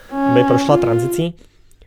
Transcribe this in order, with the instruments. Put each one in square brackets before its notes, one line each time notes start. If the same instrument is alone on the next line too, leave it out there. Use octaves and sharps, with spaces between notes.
[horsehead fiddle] C#4
F4